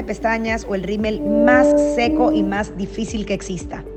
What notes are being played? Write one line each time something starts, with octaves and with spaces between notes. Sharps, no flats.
D4
D#4